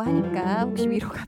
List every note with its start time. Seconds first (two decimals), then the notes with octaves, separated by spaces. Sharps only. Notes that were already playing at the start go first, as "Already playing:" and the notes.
0.06 E3
0.17 G3
0.24 F3
0.42 G3
0.60 A3
0.78 A#3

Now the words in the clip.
하니까 혹시 위로가